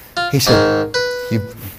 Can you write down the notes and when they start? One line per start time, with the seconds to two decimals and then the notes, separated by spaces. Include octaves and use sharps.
0.17 F4
0.47 G#2 D#3 G#4
0.94 B4